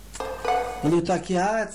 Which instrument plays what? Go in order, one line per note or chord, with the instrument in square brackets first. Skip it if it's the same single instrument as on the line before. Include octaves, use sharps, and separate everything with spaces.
[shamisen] C5
B4 F#5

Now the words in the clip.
Но так и